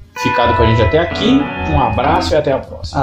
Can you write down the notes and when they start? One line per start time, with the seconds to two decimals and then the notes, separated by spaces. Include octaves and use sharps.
0.16 B4 A5
0.51 E5
1.11 D3 B3 C#4
1.40 F#3 G#5 A5
2.04 C4 D#4 E4